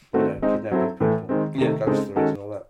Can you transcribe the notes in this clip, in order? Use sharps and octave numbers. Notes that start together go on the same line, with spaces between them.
D#3 A3 C4 F#4
G#3 C4 D#4
F#3 C4 E4 A4
A2 E3 A3
D#3 G#3 C4
C3 D#3 A3
C#3 G#3 C4 D#4 A4
D#3 G#3 C#4 F#4 A4